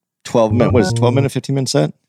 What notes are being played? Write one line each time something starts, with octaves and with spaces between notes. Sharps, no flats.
G#2
D3
G2
F#3
A#2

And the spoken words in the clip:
12 minute, what is it, 12 minute, 15 minute set?